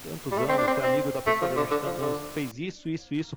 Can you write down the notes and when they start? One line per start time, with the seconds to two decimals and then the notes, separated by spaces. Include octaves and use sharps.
0.31 G3
0.38 A3
0.49 C4
0.58 D4
0.67 C4
0.83 C4
1.27 A3
1.41 F3
1.56 D3
1.71 D3
1.85 F3
2.01 D3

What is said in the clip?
tantos anos, tu é amigo da pessoa durante tantos anos, tu fez isso, isso, isso